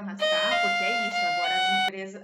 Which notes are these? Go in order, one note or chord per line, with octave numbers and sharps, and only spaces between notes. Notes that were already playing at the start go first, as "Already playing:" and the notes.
D#5
F5
F5
F#5